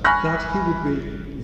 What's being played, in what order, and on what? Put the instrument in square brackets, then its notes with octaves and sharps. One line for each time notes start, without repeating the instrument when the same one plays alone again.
[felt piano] G#5 B5 C#6 F6 F#6 A#6